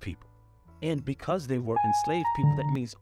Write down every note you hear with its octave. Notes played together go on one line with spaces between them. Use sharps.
G#5
A#5
D3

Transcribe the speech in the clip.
people. And because they were enslaved people, that means